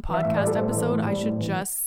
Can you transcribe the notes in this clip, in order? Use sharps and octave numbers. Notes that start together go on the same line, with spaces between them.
E3
E5
A2
D5
G3
A4
A2 C5
E3
A2
G3
A2
E3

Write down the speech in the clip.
podcast episode I should just